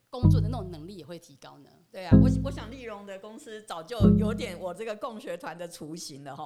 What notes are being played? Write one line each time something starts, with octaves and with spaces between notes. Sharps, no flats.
G1 G2 D#3
A#1 G#2 E3 G#3 C4
A1 G#2 F3 G#3